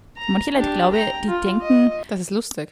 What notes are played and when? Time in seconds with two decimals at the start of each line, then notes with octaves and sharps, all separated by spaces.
0.17 A#5
0.55 D4 G4
0.93 G5 A#5
1.28 F4
1.61 D#5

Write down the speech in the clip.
Manche Leute, glaube die denken, das ist lustig.